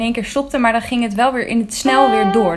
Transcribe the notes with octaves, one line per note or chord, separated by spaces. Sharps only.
G4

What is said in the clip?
één keer stopte, maar dan ging het wel weer in het snel weer door.